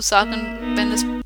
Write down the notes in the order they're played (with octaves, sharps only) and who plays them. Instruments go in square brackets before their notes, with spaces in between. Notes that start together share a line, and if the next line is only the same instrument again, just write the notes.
[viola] A#3 E5
B3 D#4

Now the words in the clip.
sagen, wenn es